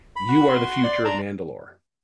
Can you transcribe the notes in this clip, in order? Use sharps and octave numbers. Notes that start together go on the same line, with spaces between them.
B5
F#4
C6
D5
D4 A#5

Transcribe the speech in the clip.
you are the future of Mandalore.